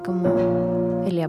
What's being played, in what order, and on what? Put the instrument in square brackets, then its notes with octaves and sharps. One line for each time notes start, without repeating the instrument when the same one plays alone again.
[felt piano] A#1 A#2 A#3 [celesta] C#5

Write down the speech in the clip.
como Pelea